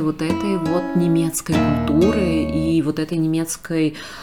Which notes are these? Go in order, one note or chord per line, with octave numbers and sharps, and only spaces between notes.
E4
C#4
D#2 A#2 D4 D#4 E5
D#4 C#5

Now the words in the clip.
вот этой вот немецкой культуры и вот этой немецкой...